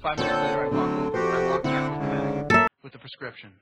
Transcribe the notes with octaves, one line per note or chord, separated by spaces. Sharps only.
A#2 D3 C4 A4 C#5 F#5 G6
A2 D3 F#3 C4 D4
F2 F#4 G4 C5
D3 C4 E4 F#5
G#2 C#3
A#3 A4 E5